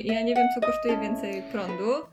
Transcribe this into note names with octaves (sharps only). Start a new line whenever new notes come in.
E5
F#5
D#5
C#4 E4 A4
B4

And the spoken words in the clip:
I ja nie wiem, co kosztuje więcej prądu.